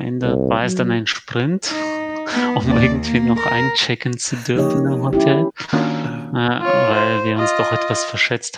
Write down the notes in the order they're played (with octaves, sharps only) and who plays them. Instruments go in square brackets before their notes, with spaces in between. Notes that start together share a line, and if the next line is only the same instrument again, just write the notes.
[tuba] C2
F#3
[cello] D#4
B3
D#2 D5
A#3
A#4
[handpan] F3 A#3 D#4 G4 C#5 D#5
C#4 E4 G4
[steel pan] D#3 A#3 C#4 D4 F4 F#4
[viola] F4 C#5
C5
F4 D#5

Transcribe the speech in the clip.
Ende war es dann ein Sprint, um irgendwie noch einchecken zu dürfen im Hotel, äh, weil wir uns doch etwas verschätzt